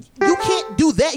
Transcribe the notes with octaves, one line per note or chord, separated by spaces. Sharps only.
G4
C5
A4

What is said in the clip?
you can't do that.